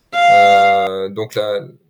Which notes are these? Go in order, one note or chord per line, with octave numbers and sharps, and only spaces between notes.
F5